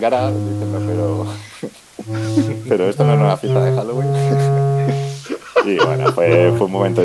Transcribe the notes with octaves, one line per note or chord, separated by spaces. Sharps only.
G#2
A2
D3
C3
C#3
C3
A#2
A#2